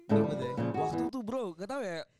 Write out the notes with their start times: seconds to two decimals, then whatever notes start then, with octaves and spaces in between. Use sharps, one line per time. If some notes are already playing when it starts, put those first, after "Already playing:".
0.09 A2 C#3 G#3 D4 F4 A4
0.21 F3 G3
0.42 B4
0.57 A#2 C#3 F3
0.74 F#4 G#4
0.91 E2 E3